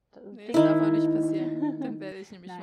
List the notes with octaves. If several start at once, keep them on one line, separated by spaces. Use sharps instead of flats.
D#3 E4